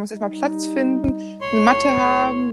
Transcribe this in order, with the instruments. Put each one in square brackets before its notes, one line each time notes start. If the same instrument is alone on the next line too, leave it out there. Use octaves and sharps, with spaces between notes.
[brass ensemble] G3 D#4
[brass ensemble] B1 A2 [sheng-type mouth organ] C#5 C6